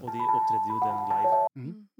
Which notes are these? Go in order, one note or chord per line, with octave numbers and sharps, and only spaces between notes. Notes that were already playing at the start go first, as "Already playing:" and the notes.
A5
B5
A5
B5
F#5
A5
A5
C#5
E5